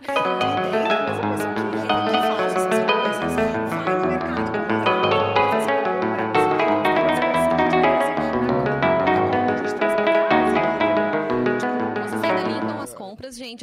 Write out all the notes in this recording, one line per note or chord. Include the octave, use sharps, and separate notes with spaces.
C#4
B4 D#5
F#3
G#1 D#5 F#5
F#3
A3
A5
G#3 E5 G#5
G#1
G#2
G#3
A2
A2
G#2 D#5 F#5
A3
D#5 F#5
A3
F#3
F#3
A3
G#3 B4 D#5
G#3
E2
A3
A2
E3
F#3
E2
E2
A2
G#3
A2
F#3 B4 D#5
G#1 D#5
A4 C#5
G#1
C#4 G#4 B4
A3
C#4
F#3
A2
A2
D#3 F#4 A4
D#3
E4 G#4
G#2
D#3 D#4 F#4
E2 E4
D#4
B3 E4
E2 E4
E2
D#4 F#4
E2
F#4
C#4 E4 G#4
C#4
D#2
B2
C#2
G#3
F#2 E4
F#2
D#4 F#4
G#1
B3
G#3
G#3
G#3 E4
G#3
E4
G#3
D#2 D#4 F#4
G#3
E4 G#4
G#3
G#2 E4
G#3
D#3
B2
G#3
B3
A2
G#3
A2
E4
F#3 D#4
A2
A2